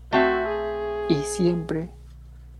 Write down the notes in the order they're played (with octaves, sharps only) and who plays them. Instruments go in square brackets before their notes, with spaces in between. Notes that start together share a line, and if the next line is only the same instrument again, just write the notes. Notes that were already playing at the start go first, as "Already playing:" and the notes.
[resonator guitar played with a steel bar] A3 C4 E5 [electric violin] F#4
[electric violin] G#4